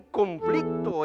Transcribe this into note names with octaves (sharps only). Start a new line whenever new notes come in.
E2 E3 A4